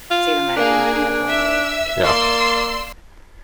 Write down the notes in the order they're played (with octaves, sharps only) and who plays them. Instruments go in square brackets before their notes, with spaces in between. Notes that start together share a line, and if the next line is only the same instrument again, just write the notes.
[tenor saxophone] F4
[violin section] A#3 G#4 [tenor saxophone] D4
[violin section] E5 E6
[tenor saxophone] A#3 [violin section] D5 C6 E6